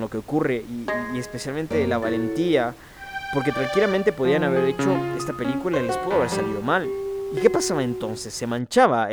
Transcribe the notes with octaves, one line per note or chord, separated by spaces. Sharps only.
G#3 G#6 A#6 C7
F#2 A#3 C#5 D5
E4 F#4 A4 C#5 A6
G5
D5
F3
G#4
C#3
F4
D#6
C#4
C5
F#4
F2
G3
G4
F#4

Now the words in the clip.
lo que ocurre y, y, especialmente la valentía, porque tranquilamente podían haber hecho esta película les pudo haber salido mal. ¿Y qué pasaba entonces? Se manchaba